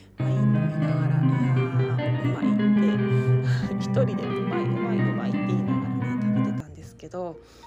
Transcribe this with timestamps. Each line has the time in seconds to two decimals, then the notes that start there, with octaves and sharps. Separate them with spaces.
0.20 C3 D#4
0.37 G#3
0.54 D#3 D#4
0.72 D#3
0.82 D4
0.89 C3 D#4
1.05 D#3
1.22 C3 C4
1.32 B3
1.39 C3 C4
1.56 B2 G4
1.74 B2
1.79 G4
1.90 B2
1.99 D4
2.02 D#4
2.08 B2
2.15 D#4
2.25 B2 D4
2.42 G#3 C4
2.59 G#3 G#4
2.76 G#3 G4
2.88 G#4
2.94 B2 G4
3.11 B2
3.27 B2
3.45 B2
3.63 G3
3.80 G3
3.96 B2
4.13 G3
4.23 G#4
4.30 G3 G4
4.47 G3
4.53 F4
4.64 B2
4.76 F4
4.82 G3
4.98 B2 D#4
5.15 G3
5.33 G3 D4
5.50 B2
5.67 B2 C4
5.84 B2
6.01 B2 B3
6.18 G#3
6.36 B2 C4